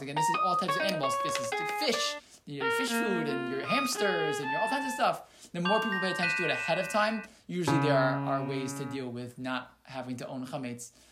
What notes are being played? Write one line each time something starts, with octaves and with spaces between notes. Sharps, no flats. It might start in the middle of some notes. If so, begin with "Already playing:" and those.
A#5
D#6
C#5
D#4
C#5
G#4
D4
A#4
A#3
F4
D#6
G#4
A5
A5 C6 D6 G6 F7
G6 A#6
F#6 B6 D#7 E7
E7
C#3